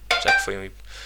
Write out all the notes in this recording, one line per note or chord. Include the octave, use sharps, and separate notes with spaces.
F5
G5